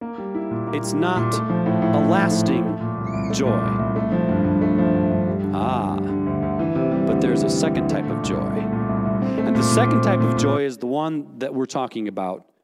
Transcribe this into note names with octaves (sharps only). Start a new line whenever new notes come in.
A#3
G3
E4
A#2
A#3
G3
E4
A#2
A3
F3
A2
A2
A3
F3
A2
A2
A3
A#2
C2
C2
A3
A#2
C2
C2
A3
F3
G2
G2
A3
F3
G2
G2
G3
D3
D2
D2
G3
D3
D2
D2
E3
C3
G3
D2
E3
C3
G3
D2
A3
A#2
C2
C2
A3
A#2
C2
C2
C4
A3
A#2
A#2
C4
A3
A#2
A#2